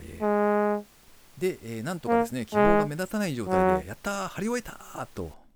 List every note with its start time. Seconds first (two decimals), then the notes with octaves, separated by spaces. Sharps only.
0.22 G#3
2.07 A#3
2.54 G#3
3.48 F#3